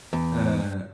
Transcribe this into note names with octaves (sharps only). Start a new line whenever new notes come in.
E2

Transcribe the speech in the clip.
ö,